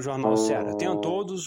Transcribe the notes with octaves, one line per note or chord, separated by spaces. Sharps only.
A2
G#2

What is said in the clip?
Jornal Ceará. Tenham todos